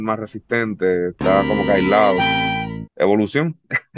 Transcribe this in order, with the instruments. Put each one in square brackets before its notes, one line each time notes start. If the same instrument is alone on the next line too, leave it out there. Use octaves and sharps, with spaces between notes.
[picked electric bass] D2 [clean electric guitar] C3 [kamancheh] A#4 B5
[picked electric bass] A1 [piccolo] G5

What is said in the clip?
más resistente, está como que aislado. Evolución.